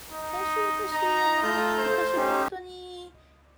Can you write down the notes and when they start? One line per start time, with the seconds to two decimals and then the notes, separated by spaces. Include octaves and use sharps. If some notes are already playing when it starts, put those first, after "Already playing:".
0.11 D#4
0.92 D#4 D#5 A#5
1.43 A3 F4 A4 G6
1.78 C5
2.16 C#4 D#4 G4